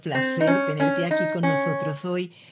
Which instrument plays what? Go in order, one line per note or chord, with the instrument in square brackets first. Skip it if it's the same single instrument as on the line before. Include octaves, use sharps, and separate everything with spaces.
[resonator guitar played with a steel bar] C4
D#4
C#4
C#4
D#4
C#4